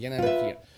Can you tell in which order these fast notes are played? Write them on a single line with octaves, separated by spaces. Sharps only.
F4 B4 E5